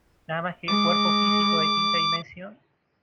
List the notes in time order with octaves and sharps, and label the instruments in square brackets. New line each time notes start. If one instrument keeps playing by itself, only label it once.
[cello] G#3 [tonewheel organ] D6